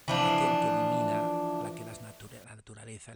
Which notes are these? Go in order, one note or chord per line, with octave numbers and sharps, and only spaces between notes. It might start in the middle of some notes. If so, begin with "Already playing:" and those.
E3 F3 D4